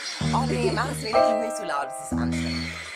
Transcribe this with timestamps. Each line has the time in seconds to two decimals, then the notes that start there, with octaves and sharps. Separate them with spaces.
0.21 D#2
1.13 D#4 C5 E5 G5 D6
2.11 E2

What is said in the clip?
oh nee, mach es wenigstens nicht so laut. Das ist anstrengend.